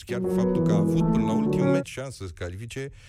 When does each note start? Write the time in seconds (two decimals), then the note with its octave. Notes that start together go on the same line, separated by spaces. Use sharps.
0.09 F#3
0.24 F#3
0.40 B3
0.55 E3
0.70 G#3
0.85 E3
1.00 A3
1.15 A3
1.30 D3
1.46 F#3
1.61 C#4